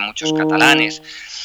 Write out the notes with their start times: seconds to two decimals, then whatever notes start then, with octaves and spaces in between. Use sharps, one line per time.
0.23 D#3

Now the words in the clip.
muchos catalanes